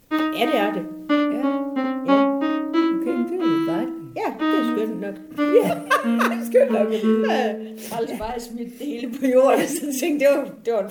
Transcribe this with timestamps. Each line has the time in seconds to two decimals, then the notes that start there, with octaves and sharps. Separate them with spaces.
0.11 D#4
0.44 D#4
1.10 D4
1.42 C#4
1.76 C4
2.08 C#4
2.41 D#4
2.74 E4
3.07 F4
3.40 E4
4.40 D#4
5.38 D4
6.04 A#3
6.69 A3
7.03 A3